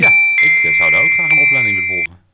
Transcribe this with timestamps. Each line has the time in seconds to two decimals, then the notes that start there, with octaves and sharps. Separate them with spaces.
0.03 D7
0.38 C7
1.31 D7